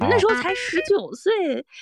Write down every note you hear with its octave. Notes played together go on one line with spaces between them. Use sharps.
G2
B3
B4
D#5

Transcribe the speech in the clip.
那时候才十九岁，